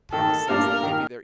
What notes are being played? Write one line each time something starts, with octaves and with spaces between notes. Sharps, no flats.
D#3 A4
G3 A#3 D4 F4 A#4
D#3